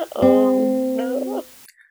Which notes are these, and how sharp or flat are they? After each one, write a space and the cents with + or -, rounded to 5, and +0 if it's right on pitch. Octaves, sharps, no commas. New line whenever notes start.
C4 -15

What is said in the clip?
Oh no.